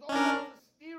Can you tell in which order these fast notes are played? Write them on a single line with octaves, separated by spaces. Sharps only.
C#4 D4 A#4